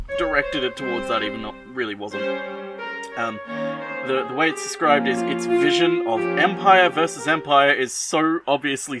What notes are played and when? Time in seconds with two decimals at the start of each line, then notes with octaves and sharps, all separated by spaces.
0.09 C#5
0.43 C5
0.76 G3 C4 C5
2.11 G3 C#4 C5
2.79 A#4
3.13 C#5
3.47 D#3 A#3 C#4 C#5
3.80 C5
4.14 G#4
4.48 G4
4.82 F3 A#3 C#4
5.16 F4
5.49 F4
5.83 F4
6.17 F3 A#3 C#4 G4
6.85 G4
7.19 A#4